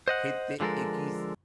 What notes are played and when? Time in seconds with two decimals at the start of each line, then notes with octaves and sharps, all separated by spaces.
0.08 C5 D#5 F#5
0.60 D3 F3 G#3 A4 A#4